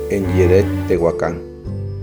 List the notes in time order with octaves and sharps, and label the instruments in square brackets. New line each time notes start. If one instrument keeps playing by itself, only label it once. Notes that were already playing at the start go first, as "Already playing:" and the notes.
[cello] F#2 [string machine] D4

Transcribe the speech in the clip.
en Yedet, Tehuacán.